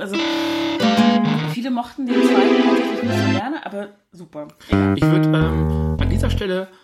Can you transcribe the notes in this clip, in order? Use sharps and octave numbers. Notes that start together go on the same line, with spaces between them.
D4 E4
G3 A3 B4 F5
G#3 A#3
D3 D#3
B3 C4 E4 G4 G#4 B4
G#2 C4 F4 E5 A5 G6
G2
D#3
D#2
F1